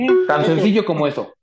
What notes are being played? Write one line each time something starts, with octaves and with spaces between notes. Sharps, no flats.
F#4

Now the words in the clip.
Tan Eso. sencillo como eso.